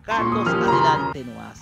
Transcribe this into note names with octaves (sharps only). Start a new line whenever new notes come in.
C6
A#2 C#6
D#6
F3 A#3 C#4 G4 F6
A#5
C#3 C6
A#5